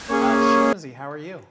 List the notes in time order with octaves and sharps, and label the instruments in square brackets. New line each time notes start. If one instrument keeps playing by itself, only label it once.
[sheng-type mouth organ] A#3 C#4 G#4 C#5